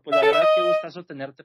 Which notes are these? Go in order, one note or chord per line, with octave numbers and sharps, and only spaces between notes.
E5
A4
E5
D#5